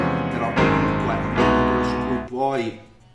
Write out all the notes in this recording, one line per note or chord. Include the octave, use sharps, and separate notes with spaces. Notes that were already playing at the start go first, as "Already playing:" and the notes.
Already playing: E2 C3 F3 G#3 C#4
G#1 F#2 D#3 G#3 C4
C2 B2 G#3 B3 D#4